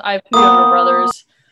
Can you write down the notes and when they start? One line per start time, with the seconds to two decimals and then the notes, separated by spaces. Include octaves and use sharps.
0.33 A#3 B3 G5 D#6